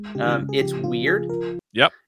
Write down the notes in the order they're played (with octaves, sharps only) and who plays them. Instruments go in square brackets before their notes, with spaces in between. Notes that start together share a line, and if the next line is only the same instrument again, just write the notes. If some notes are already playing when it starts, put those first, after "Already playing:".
Already playing: [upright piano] G#3
[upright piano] C#3 [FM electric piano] G4
[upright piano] C#3
[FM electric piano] G#4
[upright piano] F3 [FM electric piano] G4
[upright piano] F3 [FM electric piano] F4
[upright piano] F3 [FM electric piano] G#4
[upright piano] F4 [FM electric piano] A#4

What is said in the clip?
Um, it's weird. Yep.